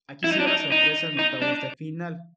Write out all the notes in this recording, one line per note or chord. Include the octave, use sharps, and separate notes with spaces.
E4
D#4
D4
D#4
D#4
D#4
D4